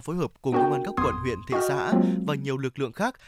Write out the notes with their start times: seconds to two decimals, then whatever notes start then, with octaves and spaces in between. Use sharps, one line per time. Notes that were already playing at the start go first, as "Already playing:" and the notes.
0.52 B3 D4 F#4 A#4 G5
0.97 G#1 F2 B3 C6 D#6 G#6
1.52 F#4 D#5 G5 F6
1.92 F#3 G#3 A#3 C4 F4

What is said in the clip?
phối hợp cùng công an các quận, huyện, thị xã và nhiều lực lượng khác